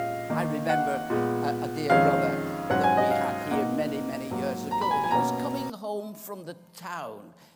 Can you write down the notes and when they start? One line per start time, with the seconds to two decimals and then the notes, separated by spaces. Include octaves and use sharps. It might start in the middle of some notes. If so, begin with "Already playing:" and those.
Already playing: A#2 G#3 C#4 D#5 F5
0.30 D#3 A#3 D#4
0.69 F#5
1.10 A#2 G#3 B3
1.90 F2 D#3 G#3 C#4 F5
2.70 G#2 F#3 C#4 F#5
2.84 G#5
2.97 D#5
3.11 F5
3.51 B2 A#3 D#4 F#5
4.31 G#2 F#3 A#3
4.71 A#5
4.81 B5
4.91 G#5
5.04 G#5
5.11 B2 A#3 C#4 A#5